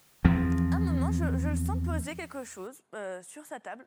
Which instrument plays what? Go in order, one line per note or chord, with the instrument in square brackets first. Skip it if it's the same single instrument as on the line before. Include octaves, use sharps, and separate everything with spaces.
[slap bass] E2 F3 C4